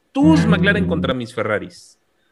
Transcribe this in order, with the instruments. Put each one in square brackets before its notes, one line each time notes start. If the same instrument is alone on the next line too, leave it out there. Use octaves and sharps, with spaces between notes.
[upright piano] F2 [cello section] E3
[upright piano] F#3
F2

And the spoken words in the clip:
Tus McLaren contra mis Ferraris.